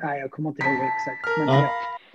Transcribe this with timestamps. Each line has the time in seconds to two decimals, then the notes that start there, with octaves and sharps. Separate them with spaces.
0.61 A5 B6
1.24 A#4 F6
1.51 F5 B5 A#6